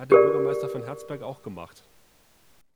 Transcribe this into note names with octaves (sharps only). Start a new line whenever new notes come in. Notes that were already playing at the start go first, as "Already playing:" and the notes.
G4 A#4 D5